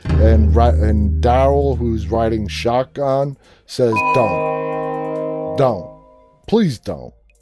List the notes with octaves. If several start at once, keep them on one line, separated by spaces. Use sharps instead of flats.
D#2 C3
D#3 C4 B5 D#7